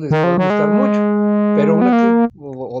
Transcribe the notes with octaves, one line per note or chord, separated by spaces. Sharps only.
D#3
F3
F#3
G#3
B3
A#3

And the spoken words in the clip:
les puede gustar mucho. Pero una que, o,